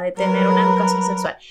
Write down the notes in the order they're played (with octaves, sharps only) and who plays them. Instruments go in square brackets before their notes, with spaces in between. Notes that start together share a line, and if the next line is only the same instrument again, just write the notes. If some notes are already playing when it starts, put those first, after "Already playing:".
[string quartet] F#3 A#4 B4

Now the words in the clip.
de tener una educación sexual.